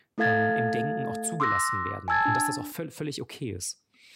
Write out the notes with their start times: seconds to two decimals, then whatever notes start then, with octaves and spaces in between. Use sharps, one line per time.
0.18 A3 E4 A4 F5 G#6 A6
1.40 C6 D6 E6 F#6 A#6
2.08 G#5 A5 E6 G#6 A6
2.25 D4